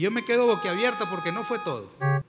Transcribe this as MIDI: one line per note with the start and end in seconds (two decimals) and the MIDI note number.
0.10 0.36 84
0.48 1.72 80
0.48 1.72 87
2.01 2.17 49
2.01 2.17 67
2.01 2.17 73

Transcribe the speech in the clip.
yo me quedo boquiabierta porque no fue todo,